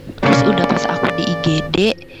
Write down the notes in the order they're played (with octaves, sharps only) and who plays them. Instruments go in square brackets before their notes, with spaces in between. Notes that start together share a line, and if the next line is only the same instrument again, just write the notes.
[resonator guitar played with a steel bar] C#3 A#3 C#4 [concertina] D5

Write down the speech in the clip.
Terus udah pas aku di IGD,